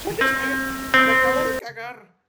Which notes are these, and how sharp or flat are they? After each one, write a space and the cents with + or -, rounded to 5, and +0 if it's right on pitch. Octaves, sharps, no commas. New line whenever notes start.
C4 +30
C4 -10